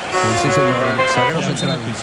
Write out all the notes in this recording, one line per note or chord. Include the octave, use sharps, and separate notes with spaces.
F#3
F4
F#3
C4
C3
C5
B3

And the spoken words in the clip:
Sí, sí, señor, el zaguero central.